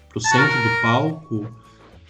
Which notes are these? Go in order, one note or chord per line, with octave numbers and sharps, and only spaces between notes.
A5
F#4
A#4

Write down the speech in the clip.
o centro do palco